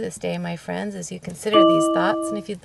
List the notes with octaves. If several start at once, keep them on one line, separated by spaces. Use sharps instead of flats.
E4 D#5 D6 F#7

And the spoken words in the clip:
this day, my friends, as you consider these thoughts. And if you'd